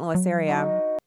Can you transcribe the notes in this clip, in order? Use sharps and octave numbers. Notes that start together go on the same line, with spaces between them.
F#3
D#4 F#4 B4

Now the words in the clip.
Louis area.